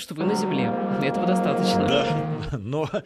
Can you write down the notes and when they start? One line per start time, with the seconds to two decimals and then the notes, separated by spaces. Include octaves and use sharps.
0.20 D2 B2 F#3 G3
0.51 F2 G#2 A#3
1.18 F#3
2.10 D#3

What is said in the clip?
что вы на Земле. Этого достаточно. Да, но